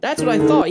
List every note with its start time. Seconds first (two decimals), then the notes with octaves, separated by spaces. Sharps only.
0.18 D#3 D#4
0.37 D3 G#4
0.46 D#3